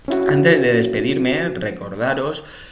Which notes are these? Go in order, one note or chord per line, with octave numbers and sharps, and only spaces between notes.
C#4 E4 F#4